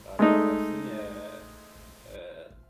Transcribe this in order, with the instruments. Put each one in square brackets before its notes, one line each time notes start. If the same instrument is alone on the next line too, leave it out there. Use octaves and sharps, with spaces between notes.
[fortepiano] G#3 A3 D#4